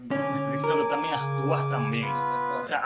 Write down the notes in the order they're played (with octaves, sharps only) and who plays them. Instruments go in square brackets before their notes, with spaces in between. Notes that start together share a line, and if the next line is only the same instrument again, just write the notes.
[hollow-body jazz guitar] D3 C#4 [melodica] G#5 D6
[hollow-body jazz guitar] A#4
[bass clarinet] C#3
[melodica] B3 F4 B4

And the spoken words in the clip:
me estás diciendo que tú también actúas también. Eso es correcto. O sea,